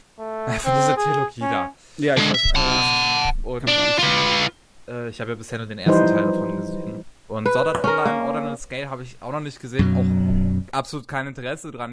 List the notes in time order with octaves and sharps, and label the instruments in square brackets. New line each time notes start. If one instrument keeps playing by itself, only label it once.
[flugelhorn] A3
C4
G#4
C#4
[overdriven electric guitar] D3 G#3
E5
F#5 A5
D4
F4 B4
[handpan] E3 F3 G3 D#4 B4 C5
[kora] B4
C#4 A#4
A#3
[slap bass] F#2 B2 F#3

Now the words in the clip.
von dieser Trilogie da. ja, ich weiß, was du meinst. Ähm, und Kann mich auch nicht dran erinnern. Äh, ich habe ja bisher nur den ersten Teil davon gesehen. Und Sword Art Online Ordinal Scale habe ich auch noch nicht gesehen. Auch absolut kein Interesse dran.